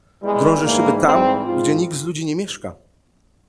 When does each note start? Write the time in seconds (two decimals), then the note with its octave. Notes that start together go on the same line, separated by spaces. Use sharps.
0.22 E2 E3 G3 G#3
0.63 G#2 E3 G3 A#3
1.04 G#2 E3 G3 C4
1.44 G#2 F3 F4